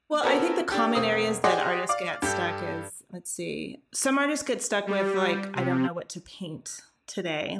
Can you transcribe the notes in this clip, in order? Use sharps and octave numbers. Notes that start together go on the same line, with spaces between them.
B3 C#4 F#4 A4 A#4 C5
D4 G4 A4
E1 A#3 C4 D#6
G4 G#4 D5 D#5 F#5 C6
D5 F5 D6
G2 G4 A4 G6
G3
C3